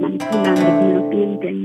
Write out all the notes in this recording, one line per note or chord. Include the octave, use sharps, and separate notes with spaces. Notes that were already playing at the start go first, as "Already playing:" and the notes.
Already playing: C3 D4
C4 E4
D4
C4
C3 E3 A3 D4